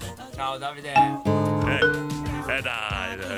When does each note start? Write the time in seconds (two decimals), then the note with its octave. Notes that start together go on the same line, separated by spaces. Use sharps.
0.96 C#3 D#4 G#5
1.25 G#2 D3
1.82 D3 A#4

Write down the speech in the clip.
Ciao Davide. eh eh dai